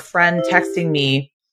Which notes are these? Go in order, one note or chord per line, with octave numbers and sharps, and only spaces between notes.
E5
C5
E4
G4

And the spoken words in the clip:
friend texting me